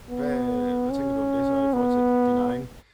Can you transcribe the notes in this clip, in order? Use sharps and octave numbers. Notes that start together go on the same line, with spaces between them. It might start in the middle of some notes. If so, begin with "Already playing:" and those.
B3
C#4
B3